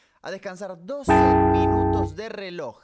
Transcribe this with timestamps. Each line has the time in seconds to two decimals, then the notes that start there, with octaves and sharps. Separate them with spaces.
1.07 B1 F#2 E4 G#4 G5 A5